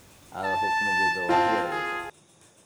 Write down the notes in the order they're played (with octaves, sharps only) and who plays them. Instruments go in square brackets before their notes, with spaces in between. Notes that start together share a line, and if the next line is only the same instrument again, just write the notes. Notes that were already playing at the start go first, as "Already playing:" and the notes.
[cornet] A5
[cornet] C4 [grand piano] F4 A5
[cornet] G#4